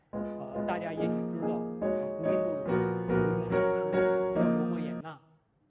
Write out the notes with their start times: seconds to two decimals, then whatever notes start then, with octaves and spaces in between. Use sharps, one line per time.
0.13 G#3 B3 F4
0.54 G#3 B3 F4
0.97 F3 A#3 D#4 G#4
1.40 F3 A#3 D#4 G#4
1.81 G#3 D#4 F#4 C#5
2.24 G#3 D#4 F#4 C#5
2.65 A#2 F3 B3 F#4 A#4
3.08 A#2 F3 B3 F#4 A#4
3.50 F#3 C#4 F#4 A#4 C#5
3.92 F#3 C#4 F#4 A#4 C#5
4.35 F3 A#3 D#4